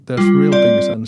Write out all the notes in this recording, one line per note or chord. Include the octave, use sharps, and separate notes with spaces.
G3 F4
C4 D5